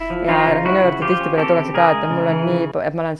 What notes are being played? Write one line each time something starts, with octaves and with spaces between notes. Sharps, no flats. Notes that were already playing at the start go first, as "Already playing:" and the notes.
Already playing: E4
F3
F3 D#4 F4
C#3
F3 E4 F#4
C#3
F3 F4 G4
C#4
C4 G4 A4
C#3
C#3 G#4 A#4
G#3
C#3
E3
C#3